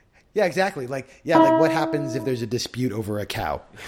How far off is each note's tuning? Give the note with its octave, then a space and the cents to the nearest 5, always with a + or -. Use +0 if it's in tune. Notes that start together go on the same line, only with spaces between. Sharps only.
E4 -35 A#5 +45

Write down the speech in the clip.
yeah, exactly. Like, yeah, like what happens if there's a dispute over a cow?